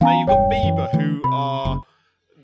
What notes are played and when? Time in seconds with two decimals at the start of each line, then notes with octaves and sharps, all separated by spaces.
0.01 E3 B3 C#4 F5 G#5 A#5
0.27 E1 G2 C#5 G5
0.63 F#2 E3
0.93 D3 E3 A3
1.24 C3 B5
1.65 F#1 C#3